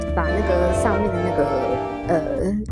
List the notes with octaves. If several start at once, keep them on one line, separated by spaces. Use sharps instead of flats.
G2 F3 A3 C4 D5
C5
C5
A#4
G2 E3 A#3 A4
A4
G4
D2 D3 G3 C4